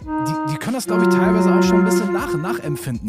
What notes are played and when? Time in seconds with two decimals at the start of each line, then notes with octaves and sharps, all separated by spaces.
0.04 D#4
0.86 F#3 F4